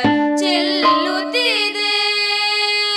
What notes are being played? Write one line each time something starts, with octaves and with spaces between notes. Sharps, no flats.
D4 A5
D#5 E5 C6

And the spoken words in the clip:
ಚೆಲ್ಲುತ್ತಿದೆ.